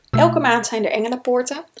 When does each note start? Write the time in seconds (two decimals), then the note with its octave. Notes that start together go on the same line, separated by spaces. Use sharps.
0.13 B2 A3 E6